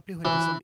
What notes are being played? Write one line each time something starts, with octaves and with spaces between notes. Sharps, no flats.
E3